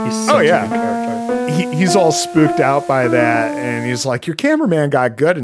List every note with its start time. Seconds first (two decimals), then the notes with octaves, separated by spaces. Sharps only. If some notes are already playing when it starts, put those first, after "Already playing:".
Already playing: A3
0.71 A#3
1.29 B3
1.88 F4
2.37 E4
2.45 F4
3.04 E4
3.18 D#4
3.33 D4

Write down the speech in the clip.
He's such Oh, yeah. a good character. He, he's all spooked out by that. And he's like, Your cameraman got gutted.